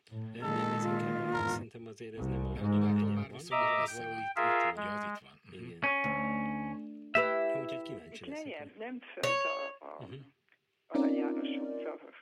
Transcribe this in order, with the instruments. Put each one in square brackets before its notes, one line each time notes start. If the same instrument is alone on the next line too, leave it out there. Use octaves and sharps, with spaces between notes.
[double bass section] A2
[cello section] A#2 D#3 [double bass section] G#3 [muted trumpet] A4
[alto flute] F4
[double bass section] E2 G#2 [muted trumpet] A#4
[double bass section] C2
G#2
[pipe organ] D#5 E5 A#5 D6
G5
F4 G#4 A#4 E5 F5
G#3
[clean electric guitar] C#4
[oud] D2
[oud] E4 G4 B4 [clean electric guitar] E5
[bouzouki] C#5
[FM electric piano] C4 C#4 D#4 F4 A#4 D5